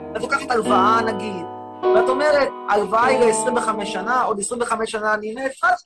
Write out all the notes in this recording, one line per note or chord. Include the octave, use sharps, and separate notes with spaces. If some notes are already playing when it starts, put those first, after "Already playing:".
Already playing: E2 D#3 G#3
G#2 F#3 B3 D#4 A4
D#3 G#3 B3 F#4
D#2 D#3 A3